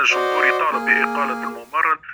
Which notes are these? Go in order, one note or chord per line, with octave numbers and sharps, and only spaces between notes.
F#4 C5 D5 D#5
A#3 G#4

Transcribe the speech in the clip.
الجمهور يطالب بإقالة الممرن